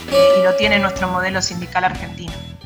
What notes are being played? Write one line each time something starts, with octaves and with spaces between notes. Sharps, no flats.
C#4 D5